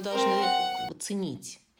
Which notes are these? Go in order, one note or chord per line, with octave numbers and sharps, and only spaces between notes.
C4 A#4
F#5